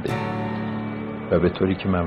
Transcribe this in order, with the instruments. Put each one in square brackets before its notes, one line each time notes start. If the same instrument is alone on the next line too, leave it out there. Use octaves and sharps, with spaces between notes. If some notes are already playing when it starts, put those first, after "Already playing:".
[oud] A2 D3 F#3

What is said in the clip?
بدیم. و به طوری که من